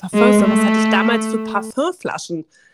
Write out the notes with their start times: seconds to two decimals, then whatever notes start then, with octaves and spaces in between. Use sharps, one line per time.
0.14 G#3
0.42 A3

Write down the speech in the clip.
Parfums, was hatte ich damals für Parfümflaschen?